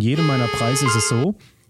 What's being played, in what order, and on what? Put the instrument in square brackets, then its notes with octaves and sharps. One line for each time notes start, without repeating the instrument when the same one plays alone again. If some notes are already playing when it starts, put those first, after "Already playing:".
[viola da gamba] G#4 A4
[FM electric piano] C6 F6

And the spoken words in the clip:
jedem meiner Preise ist es so.